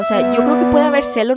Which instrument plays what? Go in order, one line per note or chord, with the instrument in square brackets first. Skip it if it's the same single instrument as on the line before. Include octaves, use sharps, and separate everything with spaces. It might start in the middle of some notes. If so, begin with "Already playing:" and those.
Already playing: [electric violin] E5
[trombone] B3
[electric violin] D5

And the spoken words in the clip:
o sea, yo creo que puede haber celo